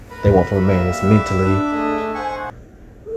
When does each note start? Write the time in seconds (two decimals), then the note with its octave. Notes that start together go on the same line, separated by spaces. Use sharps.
0.10 A#4 B4 B5
0.61 G3 A#3 E5
1.08 B4 D6
1.40 D4
1.72 A3 G#4 D#5
2.14 C5 F#5 G#5 C#6